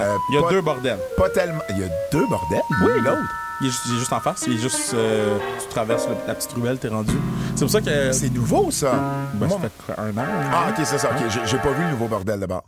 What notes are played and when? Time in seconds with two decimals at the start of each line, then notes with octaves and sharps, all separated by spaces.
0.06 B5
0.60 F#4
0.96 C5
1.09 A#4
1.46 E5
1.89 C#5
2.15 A#5
2.72 E6 F#6 A6
3.90 D#6
4.42 D#4
4.73 D4
4.87 G3
5.01 C3
5.18 G3
5.39 A2
5.89 C4 C#4 D#4 A#4 C5 D5
7.08 A1 C3 F#3
8.92 C#3
10.18 A4 C#5 D#5 F5 G5 A5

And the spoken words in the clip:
Euh, Il y a pas- deux bordels. Pas tellement. Il y a deux bordels? Il Oui. l'autre. Il est, juste, il est juste en face. Il est juste, euh, tu traverses le- la petite ruelle, t'es rendu. C'est pour ça que. C'est nouveau, ça. Ben, Moi, ça fait un an. ah, ok, c'est ça. Ok, Hein? j'ai j'ai pas vu le nouveau bordel d'abord.